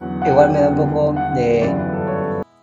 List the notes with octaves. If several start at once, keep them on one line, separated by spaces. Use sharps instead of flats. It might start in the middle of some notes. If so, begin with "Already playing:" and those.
Already playing: E2 D3 F#3 F#5
F#5
G5
E2 D3 G3
F#5
G1 F#2 E3 G3 D5
B4
A4
C#5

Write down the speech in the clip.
igual me da un poco de,